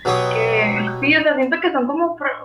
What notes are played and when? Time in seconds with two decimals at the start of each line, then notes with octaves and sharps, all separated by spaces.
0.05 B2 F#3 G4 C#5 D#6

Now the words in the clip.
Que sí, o sea, siento que son como,